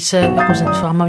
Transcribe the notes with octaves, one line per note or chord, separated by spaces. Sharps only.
B1 F#4 E7
F5 A#5 D#6 G6 A6 C7
A1 F#5 G6
F#2 D5 A#5 D#6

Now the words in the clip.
se jako s váma